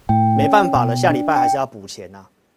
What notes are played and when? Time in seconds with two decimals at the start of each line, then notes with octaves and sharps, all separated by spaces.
0.09 A2 G5
0.42 C#4
0.75 B2
1.09 D4
1.36 G5